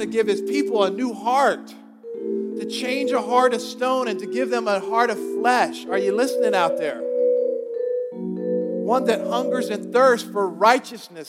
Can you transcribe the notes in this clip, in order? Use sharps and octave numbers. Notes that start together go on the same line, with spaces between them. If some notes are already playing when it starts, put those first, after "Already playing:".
Already playing: A3 C#4 E4
G#4
G4
A#4
A3 C4 E4 G4 A4
G#4 A#4
C5
A4 B4
A4 B4
F#4
F#4
F#4
G4
B3 E4 G4 A4
A4 B4
B4 C#5
C#5
C5 D5
B4 C#5
B4 C#5
A#4 C5
A#4
A4 B4
F#3 A#3 D#4 F#4
A4 B4
A#4 C5
C5 D5
D5
C#5 D#5
D5
B4 C#5
G#4